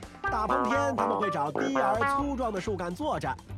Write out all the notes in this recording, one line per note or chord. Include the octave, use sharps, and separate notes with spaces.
G4
B2
A#3
G2
D5
G#1
C3
C#4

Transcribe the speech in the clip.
大风天，它们会找低而粗壮的树干坐着；